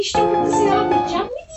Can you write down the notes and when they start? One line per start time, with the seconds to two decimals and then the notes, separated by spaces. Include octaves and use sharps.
0.14 F3 G#5
0.34 G#5
0.40 D3
0.53 A5
0.66 F3
0.72 F#5
0.91 A1 G#5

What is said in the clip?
işte orada seyahat edeceğim. Ne